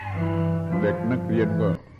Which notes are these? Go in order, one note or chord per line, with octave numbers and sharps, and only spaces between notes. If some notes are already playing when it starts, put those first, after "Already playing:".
Already playing: G2
E3
G2 F3
E3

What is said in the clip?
เด็กนักเรียนก็